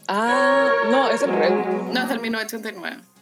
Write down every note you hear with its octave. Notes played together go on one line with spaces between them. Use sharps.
A#4 C#5
F#3 G#3
A#3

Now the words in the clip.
Ah, no, es el Red, ¿o no? No, es del 1989.